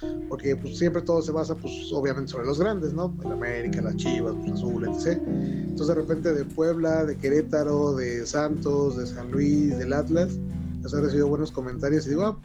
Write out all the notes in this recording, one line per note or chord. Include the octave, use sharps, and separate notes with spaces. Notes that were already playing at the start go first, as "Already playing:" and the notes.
A#1 D#4 F4
G#2 F3
A#1
G#2 F3
D#2 E4 F#4
D3 F3
D#2
D3 F3
A1 F4 G4
G#2 E3 G3
A1 E4 F#4
G#2 E3 G3
D#2 D#4 F4
D4 E4
C#3 E3 G3 B3 C#4
D#2
C#3 E3 G3
G1
F#2 C#3 F#3
G1 A#3 C4
F#2 C#3 F#3
A1
G2 E3 G3
A1 B3
G2 E3 G3
E2 B3
C#3 F#3
E2
C#3 F#3
A#1
G#2 D#3
A#3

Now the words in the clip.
Porque pues siempre todo se basa, pues obviamente sobre los grandes, ¿no? El América, las Chivas, pues Azul, etc. Entonces de repente de Puebla, de Querétaro, de Santos, de San Luis, del Atlas, pues he recibido buenos comentarios y digo, ah,